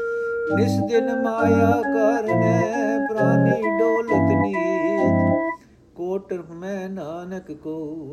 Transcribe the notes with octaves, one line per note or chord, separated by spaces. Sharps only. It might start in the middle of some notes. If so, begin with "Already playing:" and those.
Already playing: A#4
G#2 G3 C4
C4 C5
G2 G3 A#3 C#4 A#4
C#4 C#5
A#2 F3 A#3 E4 E5
C#4 C#5
C3 F3 G#3 C#4 C#5
E4 E5
G2 E3 A#3 C#4 E4 E5
E4 E5
G2 F3 G#3 C4